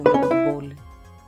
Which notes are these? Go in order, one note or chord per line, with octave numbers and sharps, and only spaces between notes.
B4
C#4
B4
E4